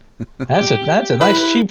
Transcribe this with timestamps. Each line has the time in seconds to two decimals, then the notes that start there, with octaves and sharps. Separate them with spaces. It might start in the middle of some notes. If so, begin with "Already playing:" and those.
0.56 G4
1.21 E4 B4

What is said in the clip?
That's a that's a nice cheap